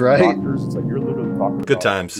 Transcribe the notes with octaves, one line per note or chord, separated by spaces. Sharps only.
F#3 G3 C#4 D4 F4
B2 D3 F3 A#3
C#3 A#3
A#4
F#3 G#3 C#4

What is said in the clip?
right? Doctors, it's like you're literally talking Good about times.